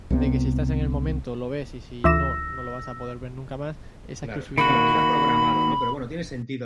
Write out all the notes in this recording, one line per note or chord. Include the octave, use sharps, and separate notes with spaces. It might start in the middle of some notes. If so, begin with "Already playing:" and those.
C2 C3 G#3 B3
D2 E3 F4 E5 D6 E6 A#6 E7
D#3 A#3 F#4 B5